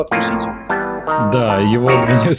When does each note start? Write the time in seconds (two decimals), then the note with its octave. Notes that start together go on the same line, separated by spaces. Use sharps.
0.11 F2 A2 A#3 F4
0.69 E3 G3 B3 A5
1.07 D#3 A#5
1.48 E3 A5
1.86 F2 D#3 F#4 G4 C#5 A#5
2.06 F#3 D#4 E4